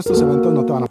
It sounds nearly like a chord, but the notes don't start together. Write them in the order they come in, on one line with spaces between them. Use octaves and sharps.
A#4 F#4 A4 A#3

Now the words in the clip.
estos eventos no te van a